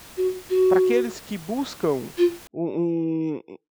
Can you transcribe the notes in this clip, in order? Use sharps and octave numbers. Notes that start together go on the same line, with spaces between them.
F#4
F#4
F4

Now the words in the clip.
Para aqueles que buscam um, um,